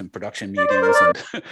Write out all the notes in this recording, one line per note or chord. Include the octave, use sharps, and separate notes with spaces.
D5
C5
A#4
D5